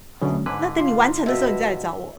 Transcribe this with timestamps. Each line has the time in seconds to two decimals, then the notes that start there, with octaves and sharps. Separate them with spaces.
0.22 E2 B2 D3 F#3 C#4
0.46 G#2 D3 B4 G#5
0.79 F4 C6
1.26 G2 B2 E5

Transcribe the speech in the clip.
那那等你完成的时候，你再来找我。